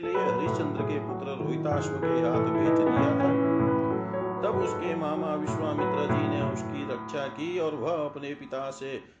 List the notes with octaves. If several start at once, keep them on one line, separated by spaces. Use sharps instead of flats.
A4
F#3 B4
B4
A2 A4
A2 G#4
F#3 F#4
D#3 E4
G#2 G#4
E3 A4
A2 A4
E4
E3 D#4
B3
A2 C#4
C#4
E3
E4
A2
B4
F#3 A4
C#5
F#3
B4
G#2 B4
A4
F#3
F#3
A2
F#3 B4
A2
A2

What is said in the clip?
लिए हरिश्चंद्र के पुत्र रोहिताश्व के हाथ बेच दिया था। तब उसके मामा विश्वामित्र जी ने उसकी रक्षा की और वह अपने पिता से